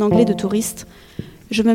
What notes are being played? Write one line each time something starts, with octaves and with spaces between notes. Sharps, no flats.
F3 A3